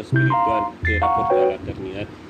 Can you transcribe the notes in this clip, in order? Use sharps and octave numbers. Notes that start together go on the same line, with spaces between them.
C3 E4 G6
F5 A#5 C6
E2 A6 C7
F5 F#5 A#5 C#6
F#4 B4 C#5 G5